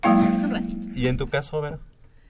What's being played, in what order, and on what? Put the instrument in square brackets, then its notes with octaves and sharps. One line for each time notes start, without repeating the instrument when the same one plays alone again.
[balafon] F#3 G#3 A#3 E4 F5